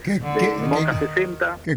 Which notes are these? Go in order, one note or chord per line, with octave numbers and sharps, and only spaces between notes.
D3
D#3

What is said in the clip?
qué- de qué- Moca qué- 60. Qué